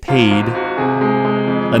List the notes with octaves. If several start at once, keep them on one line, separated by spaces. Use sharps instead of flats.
G#1 F4
G#2 F4
G#1 F#4
C3 G#4
G#3
G#3
F2